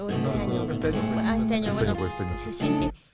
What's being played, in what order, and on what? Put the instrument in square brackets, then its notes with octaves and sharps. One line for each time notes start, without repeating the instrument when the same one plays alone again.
[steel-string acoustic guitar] G#2 B2 A3
A2 G#3 A3
C3 G3 F4
F4 G#4
A2 C#3 D4 D#4 A4 A5